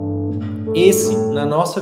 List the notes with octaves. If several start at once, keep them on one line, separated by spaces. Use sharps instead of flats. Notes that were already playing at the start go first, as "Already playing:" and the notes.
Already playing: G2 E3 A3
A2
A3
A2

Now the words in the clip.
Esse, na nossa